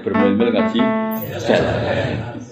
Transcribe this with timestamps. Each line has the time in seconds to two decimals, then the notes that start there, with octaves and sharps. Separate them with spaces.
0.14 A3
0.19 B3
0.40 B3
0.58 A3
0.79 A3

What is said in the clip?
bermil-mil ngaji.